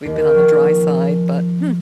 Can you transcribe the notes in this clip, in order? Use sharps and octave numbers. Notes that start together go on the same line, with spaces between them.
D#2
F3